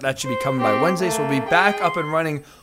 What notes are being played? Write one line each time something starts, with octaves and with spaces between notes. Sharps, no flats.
C5
C4 G4
A3 A#3
G#4 G5
C6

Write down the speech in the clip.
That should be coming by Wednesday. So we'll be back up and running